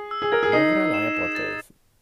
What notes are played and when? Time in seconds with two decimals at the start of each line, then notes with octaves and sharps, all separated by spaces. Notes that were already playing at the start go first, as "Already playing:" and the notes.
Already playing: G#4
0.11 E6
0.22 G#4
0.32 A#4 G#6
0.43 G#4
0.52 D#4 C7
0.73 C7
0.94 E7
1.15 E7
1.35 A6